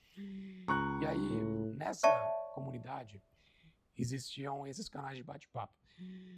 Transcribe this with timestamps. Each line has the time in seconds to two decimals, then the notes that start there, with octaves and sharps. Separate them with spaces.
0.68 C#2 A#5 C#6 F#6
1.30 A2
2.03 C#5 D5 E5 G5 A5 C#6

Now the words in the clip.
E aí, nessa comunidade, existiam esses canais de bate-papo.